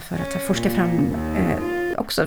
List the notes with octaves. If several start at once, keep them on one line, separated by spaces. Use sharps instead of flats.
C#4
A#2
D#2
F4